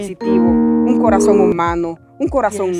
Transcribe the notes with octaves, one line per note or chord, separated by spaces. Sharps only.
A#3 D#4 A#4
G#4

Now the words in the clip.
sensitivo, un corazón humano, un corazón Yes.